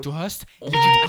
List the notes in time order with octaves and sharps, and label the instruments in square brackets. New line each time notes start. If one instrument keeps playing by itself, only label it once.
[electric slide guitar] A#4 [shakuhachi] A#5